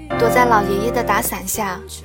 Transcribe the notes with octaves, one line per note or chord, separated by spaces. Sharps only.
C3 F3 C4 D5 F5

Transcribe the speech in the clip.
躲在老爷爷的打伞下，